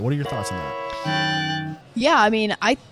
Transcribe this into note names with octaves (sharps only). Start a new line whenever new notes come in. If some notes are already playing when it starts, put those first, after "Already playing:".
E4 A#4 C#5 F5 F#5
F#2 D#3 G5 F#6 A6